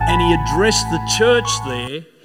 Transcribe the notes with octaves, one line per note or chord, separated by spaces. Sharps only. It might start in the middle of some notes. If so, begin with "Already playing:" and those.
Already playing: A1 A2 F#5 G#5 A5
B5
C#6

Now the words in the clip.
and he addressed the church there